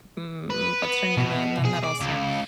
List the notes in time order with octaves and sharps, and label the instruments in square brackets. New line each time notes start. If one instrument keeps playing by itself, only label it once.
[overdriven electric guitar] B4
B3
B2
G#4
D5
C#2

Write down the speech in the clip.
mm, patrzenie na, na, na Rosjan.